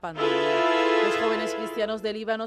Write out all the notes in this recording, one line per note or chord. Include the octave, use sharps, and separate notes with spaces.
E4 F4 G#4 A4 B4 E5